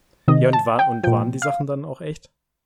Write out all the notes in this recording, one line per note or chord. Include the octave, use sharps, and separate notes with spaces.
C3 D#3 D#5
A5
G5
A#2 F3 G5
F5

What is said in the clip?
Ja, und, war, und waren die Sachen dann auch echt?